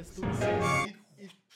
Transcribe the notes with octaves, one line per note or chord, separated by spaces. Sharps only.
F#2 A#2 F3 A#3
G#2 F4 G4 G#4 C#5 D#5
F2 C#3 F5 C#6 D6